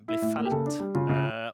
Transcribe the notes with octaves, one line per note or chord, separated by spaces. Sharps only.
E4
A2
A#3
G4
C#3 A4
D4
G3
C#3 F4
C#3